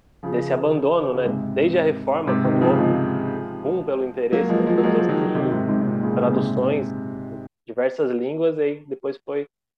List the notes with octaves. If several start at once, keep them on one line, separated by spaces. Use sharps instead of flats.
C#3 F3
C#3
G#2 C3
G#2 C3
C3 D#3
C#3 F3
F3 G#3
F#3 A#3
F3 G#3
F3 G#3
F#3
F3 G#3
F3
D#3 F#3
C3 D#3
G#2 C3
G#2 C3
C3
A#2
A#2 C#3
A#2 C#3
G#2 C3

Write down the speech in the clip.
desse abandono, né, desde a reforma, quando houve boom pelo interesse, né, digamos assim, traduções em diversas línguas, e depois foi